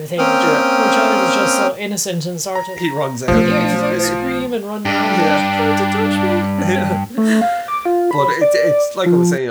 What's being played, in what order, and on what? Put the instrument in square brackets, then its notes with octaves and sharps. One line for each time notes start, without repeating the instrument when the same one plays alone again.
[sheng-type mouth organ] A#3 C4 C#4 G5 D#6 F6
[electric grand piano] A#5
[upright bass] B1 A3 [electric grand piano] F3
[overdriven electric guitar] G2 [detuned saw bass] D4
[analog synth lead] A3
F5
D6
F4
B5
D5
F3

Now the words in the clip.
a thing, and she, Yeah. poor child is just so innocent and sort of he runs out. Yeah, he's he was the, like screaming, running away. Yeah. Trying to touch me. yeah. But it, it's like I was saying.